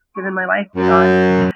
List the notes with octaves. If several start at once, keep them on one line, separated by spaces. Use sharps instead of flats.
F#2